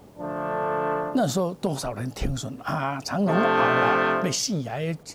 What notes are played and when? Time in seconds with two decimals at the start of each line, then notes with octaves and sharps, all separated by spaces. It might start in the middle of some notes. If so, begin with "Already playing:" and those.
0.18 D3 F3 A3 D4
3.26 C3 F3 A3 D4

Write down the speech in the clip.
那时候多少人听说啊，长隆熬了，被死啊！